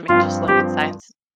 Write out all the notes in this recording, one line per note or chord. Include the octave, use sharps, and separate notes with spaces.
G2 F3 C4 F4
G2 F3 C4 G4